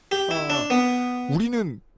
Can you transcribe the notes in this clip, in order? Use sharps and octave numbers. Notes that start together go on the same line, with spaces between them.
G4
E4
D4
B3